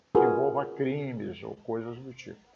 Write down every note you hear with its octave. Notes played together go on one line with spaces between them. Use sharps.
F4 F#4 G#4 A#4 B4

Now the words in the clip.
que envolva crimes ou coisas do tipo.